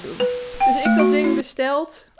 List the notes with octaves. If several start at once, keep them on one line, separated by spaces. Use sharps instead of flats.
B4
G5
A3
F#4
E4